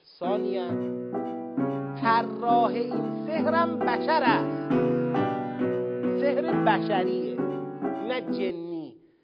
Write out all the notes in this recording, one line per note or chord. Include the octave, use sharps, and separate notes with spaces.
F#3 B3 F#4
B2 F#3 B3
G3 B3 E4 G4
C#3 G3 C#4
F#3 A3 C#4
D3 F#3 B3 D4 F#4
D3 A3 E4 G4
A2 G3 B3
F#3 B3 E4 G4
D3 G3 C#4 E4
C#3 E3 B3 F#4
B2 G3 D4 G4
B2 F#3 B3
F#3 B3 F#4
E3 A3 E4 G4
F#3 B3 F#4
D3 G3 C#4 F#4
G3 C#4 E4 G4
G3 B3 E4